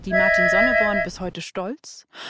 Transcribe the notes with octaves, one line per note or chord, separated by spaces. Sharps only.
D#5 E5 G#6